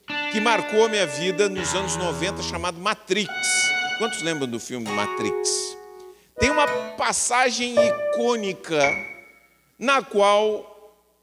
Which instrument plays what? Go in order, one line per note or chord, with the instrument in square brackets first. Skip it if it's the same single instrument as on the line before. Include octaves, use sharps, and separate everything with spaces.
[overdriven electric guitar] D4
E2
[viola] F#5
[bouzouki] F#4 G#4 A#5
[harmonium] B4 D#5
[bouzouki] A3
[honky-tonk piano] D5
C#7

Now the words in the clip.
que marcou a minha vida nos anos 90, chamado Matrix. Quantos lembram do filme Matrix? Tem uma passagem icônica na qual